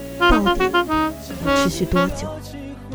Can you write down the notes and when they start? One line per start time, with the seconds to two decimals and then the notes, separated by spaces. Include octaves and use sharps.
0.22 F4
0.31 D#4
0.46 F4
0.60 F#4
0.74 F4
0.89 D#4
1.46 C#4
1.96 C#4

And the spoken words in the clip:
到底要持续多久。